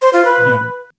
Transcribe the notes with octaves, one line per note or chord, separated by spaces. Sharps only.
C5
F4
B4